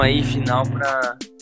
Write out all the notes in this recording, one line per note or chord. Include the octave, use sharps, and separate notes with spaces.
A2 C3 B3 C#4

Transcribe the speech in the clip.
aí final pra,